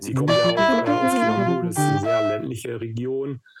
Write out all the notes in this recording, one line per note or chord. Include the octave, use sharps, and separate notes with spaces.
C3
D3
E3 D5
F3
G3 E4
C4
A#3
D4 F4
C4
C4
A#3
A3
G3
F3
F3
D3 G4
E5